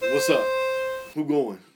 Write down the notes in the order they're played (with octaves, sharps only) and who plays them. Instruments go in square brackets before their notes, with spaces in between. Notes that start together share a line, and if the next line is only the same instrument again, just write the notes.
[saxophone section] C5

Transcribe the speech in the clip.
What's up? Who going?